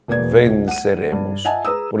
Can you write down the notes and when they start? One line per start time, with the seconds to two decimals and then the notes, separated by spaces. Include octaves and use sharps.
0.08 E1 A#3 B3 D5 G#6
0.46 C#2
0.68 F#5 D#7
1.12 G2
1.45 D#5 E5 F#5 G#5 A5
1.65 G#4 B4 A#5 D#6 E6